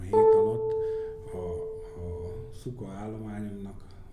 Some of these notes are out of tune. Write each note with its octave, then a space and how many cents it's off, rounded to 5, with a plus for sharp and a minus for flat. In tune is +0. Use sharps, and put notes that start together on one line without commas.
A4 +0